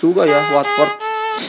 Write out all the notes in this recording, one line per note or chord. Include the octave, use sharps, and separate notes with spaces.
G#4
G#4
A4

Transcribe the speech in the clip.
juga ya Watford